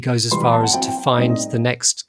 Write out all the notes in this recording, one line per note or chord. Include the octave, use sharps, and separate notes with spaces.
E3 G3 B3 C6
B5
A5
F#5
F#3 C4 E4 G5
G5
A2 G3 C4 D#4 D#5
D#5